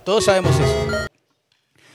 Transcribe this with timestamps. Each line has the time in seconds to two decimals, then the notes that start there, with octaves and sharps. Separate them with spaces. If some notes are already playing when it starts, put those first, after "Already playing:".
0.20 F#4
0.44 F#2 C3 D#3
0.60 D2 G#4 E5
0.89 D#5 F6